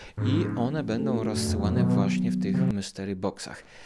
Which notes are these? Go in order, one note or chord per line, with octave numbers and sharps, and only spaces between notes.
G#2 C3 F3 A#3 C#4
A3 D4 F#4 A4
G2
F2
F2
F#2
B2 D#3 F#3 B3
C3 D#3 F#3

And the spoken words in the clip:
i one będą rozsyłane właśnie w tych mystery boxach.